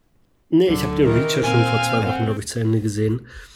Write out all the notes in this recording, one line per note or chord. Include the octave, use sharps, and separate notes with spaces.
D2 D3 F#3
D#3 E3 A#4
A#2 C4 F5 G#5
C4 F#5